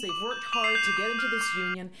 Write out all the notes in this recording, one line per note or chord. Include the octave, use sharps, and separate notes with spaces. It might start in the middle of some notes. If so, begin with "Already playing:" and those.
Already playing: E7 F#7
D6
G6
D6 D#7 F7
C7
G6
G6
D6
F6
D6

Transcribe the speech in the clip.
They've worked hard to get into this union.